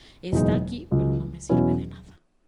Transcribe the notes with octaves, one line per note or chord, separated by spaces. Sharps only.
F#1 E2 B2 G#3 D#4
C#2 C#3 F#3
E2 B2 F#3 C#4 E4